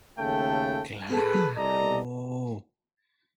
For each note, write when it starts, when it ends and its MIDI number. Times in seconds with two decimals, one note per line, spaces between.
0.18 0.82 39
0.18 0.82 49
0.18 0.82 57
0.18 0.82 69
0.18 0.82 79
1.11 1.49 68
1.11 1.49 69
1.11 1.49 71
1.56 2.00 36
1.56 2.00 55
1.56 2.00 69
1.56 2.00 74
1.56 2.00 75
1.56 2.00 82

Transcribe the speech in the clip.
Claro.